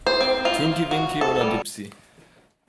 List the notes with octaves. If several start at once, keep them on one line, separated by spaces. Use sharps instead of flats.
C5
C4
F4
F#4
A4
G3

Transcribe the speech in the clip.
Tinky Winky oder Dipsy?